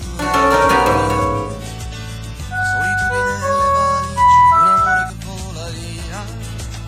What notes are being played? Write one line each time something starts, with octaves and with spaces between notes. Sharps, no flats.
D4 F#4
C#4 A4 D5
C#4 D#4 A#4 D5
C#3 B3 G4 G#5 A#5
G#2
C#5
F#5
B4
C#5
B5
E5
F#5